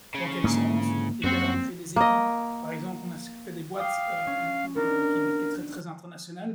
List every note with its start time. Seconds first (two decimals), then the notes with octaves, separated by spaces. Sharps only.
0.14 C#3
0.44 G#2 D3 E3 A#3
1.23 F#2 C4 F#4
1.96 A#3 D#5
3.79 F5 G5 D6 D#6
4.27 C#4
4.75 B3 D4 D#4 A#4